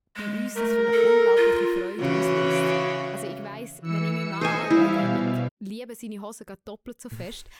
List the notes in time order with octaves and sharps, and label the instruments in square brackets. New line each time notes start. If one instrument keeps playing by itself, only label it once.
[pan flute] G#3
[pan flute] A3 [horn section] A#4
[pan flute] A4
F4
[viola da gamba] C#3 E3 F#4
[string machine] E3 E6 C#7
[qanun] C5 D#5 G#5
[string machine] G3 E5 F5 [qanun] E4
[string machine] B2